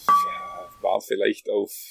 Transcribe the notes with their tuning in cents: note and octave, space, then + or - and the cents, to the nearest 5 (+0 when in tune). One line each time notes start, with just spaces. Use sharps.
D6 -35